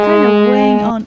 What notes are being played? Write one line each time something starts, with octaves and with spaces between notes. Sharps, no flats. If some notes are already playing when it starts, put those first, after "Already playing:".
Already playing: G#3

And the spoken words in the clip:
kind of weighing on